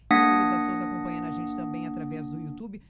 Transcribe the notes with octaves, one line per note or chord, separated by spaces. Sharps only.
A#3 D4 F#5 D#6 A#6 B6